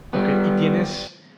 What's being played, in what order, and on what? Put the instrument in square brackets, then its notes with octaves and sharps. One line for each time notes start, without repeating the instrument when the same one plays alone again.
[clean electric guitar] G3 B3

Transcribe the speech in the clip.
Ok, ¿y tienes